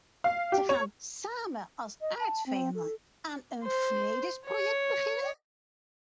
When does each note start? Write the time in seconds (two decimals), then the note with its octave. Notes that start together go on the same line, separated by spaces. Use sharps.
0.24 F5
0.52 G4
0.69 C#5
2.01 D#5
2.20 A5
2.46 C4
2.75 A4
3.64 C5
4.47 C#5